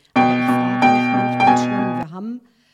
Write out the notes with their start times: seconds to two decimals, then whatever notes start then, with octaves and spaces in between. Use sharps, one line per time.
0.16 B2 G5
0.48 B2
0.82 B2 G5
1.14 B2
1.40 G5
1.47 B2 G#5
1.79 B2